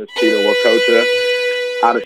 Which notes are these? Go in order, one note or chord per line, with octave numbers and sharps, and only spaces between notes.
B4 B5